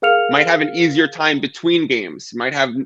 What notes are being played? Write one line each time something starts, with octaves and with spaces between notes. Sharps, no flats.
G#4 A#4 F5 F6 C#7 F7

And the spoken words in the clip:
might have an easier time between games, might have